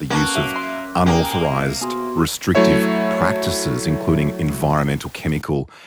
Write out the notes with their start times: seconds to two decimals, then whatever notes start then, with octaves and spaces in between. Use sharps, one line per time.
0.10 B2 A#3 C#4 F#4 A4 F#6
0.35 F#3 E5 D#7
0.56 C6
1.06 A#3 G4 G#4 G5 G#5 A#5
1.49 C3
1.81 B3 F#4 G#4 C6
2.55 F#3 A3 E4 C#5 E5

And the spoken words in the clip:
the use of unauthorised restrictive practices, including environmental, chemical,